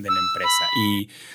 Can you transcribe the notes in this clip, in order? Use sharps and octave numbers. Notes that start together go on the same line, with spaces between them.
E6
B5